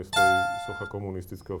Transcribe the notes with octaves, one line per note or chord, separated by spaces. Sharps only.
F5 A5